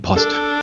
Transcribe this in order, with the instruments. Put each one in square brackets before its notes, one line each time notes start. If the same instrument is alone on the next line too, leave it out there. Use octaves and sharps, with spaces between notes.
[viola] D4 [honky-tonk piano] A4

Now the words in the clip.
Post,